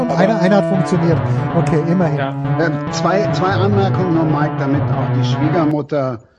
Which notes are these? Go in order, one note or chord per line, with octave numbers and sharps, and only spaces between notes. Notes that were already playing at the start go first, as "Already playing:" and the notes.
Already playing: E3
D3
C#3
A2
B2
D3
C#3
D3
C#3
D3
E3
C#3
D3
A2
B2
D3
C#3
E3
D3
C#3
A2
B2
C#3
B2
C#3
D3